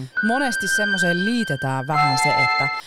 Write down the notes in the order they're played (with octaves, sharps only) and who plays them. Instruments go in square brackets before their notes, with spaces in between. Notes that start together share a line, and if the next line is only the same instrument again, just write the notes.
[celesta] F#6 [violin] G6
[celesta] F#5 E6 [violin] A5 C7